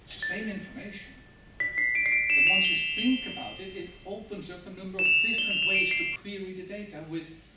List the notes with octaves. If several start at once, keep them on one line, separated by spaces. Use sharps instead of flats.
A6
B6
C7
D7
C7
D7
E7
F7
G7
G7
E7
F7
G7
F7
E7
D7
C7